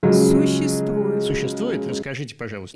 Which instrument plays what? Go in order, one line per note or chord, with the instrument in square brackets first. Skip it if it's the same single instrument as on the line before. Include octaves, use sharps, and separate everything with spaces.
[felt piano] C#3 F3 F#3 G#3